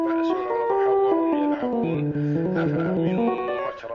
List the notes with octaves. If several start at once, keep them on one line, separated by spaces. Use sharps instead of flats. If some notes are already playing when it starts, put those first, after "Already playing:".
Already playing: E4
F#4
A#4
G4
E4
D4
B3
A#3
E3
D3
D3
E3
F#3
E3
D3
E3
F#3
E3
F#3
A#3
F#4
F#4
D5
C#5